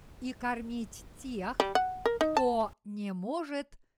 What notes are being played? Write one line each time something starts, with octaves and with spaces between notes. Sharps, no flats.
G3
F#5
A#4
D#4
A5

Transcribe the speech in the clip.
и кормить тех, кто не может